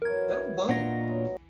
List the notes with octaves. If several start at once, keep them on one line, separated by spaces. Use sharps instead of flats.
E3 F#3 B3 A#4 G#6
A#2 D4 F4 D#5 F#5 C#6 A#6
F#3 G#3 B3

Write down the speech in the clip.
Deram um banho.